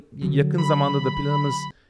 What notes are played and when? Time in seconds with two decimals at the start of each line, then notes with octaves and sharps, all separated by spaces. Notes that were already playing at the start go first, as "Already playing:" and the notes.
0.22 D3 F#3
0.58 B5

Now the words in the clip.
yakın zamanda da planımız